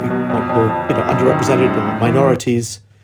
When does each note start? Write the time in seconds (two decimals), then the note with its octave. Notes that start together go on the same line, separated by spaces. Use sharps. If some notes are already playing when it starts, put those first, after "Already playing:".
Already playing: B1 B2 F#3
0.10 B2
0.30 F2
0.49 F2
0.69 F2
0.89 F2
1.08 F#2
1.27 D#3
1.47 F#2
1.67 G#3
1.86 A2
2.06 E3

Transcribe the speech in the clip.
we might call you know underrepresented or minorities,